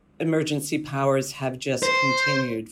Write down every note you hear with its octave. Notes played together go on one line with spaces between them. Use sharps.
C5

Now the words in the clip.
emergency powers have just continued.